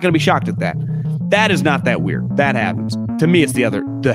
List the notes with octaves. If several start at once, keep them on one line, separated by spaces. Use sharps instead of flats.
A2 D3
E3
F3
E3
B2 D#3
D#3
D#3
F3
A2 F#3
F#3
F3
F3
B2 E3
F#3
G3
G#3
A2 A3
A3
A3
A#3
B2 B3
C4
C#4
C#4
A#2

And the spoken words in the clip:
going to be shocked at that. That is not that weird. That happens to me. It's the other the